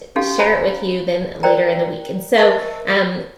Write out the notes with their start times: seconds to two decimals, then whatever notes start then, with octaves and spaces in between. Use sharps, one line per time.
0.16 C#4 D#4 F#4 G4 A4 F5
0.39 C5 C#5 G#5 A#5 B5
1.43 A#4 C5 D5 G5 A#5
2.38 A#4 C5 D#5 E5 A5 C#6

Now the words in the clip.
share it with you then later in the week. And so um,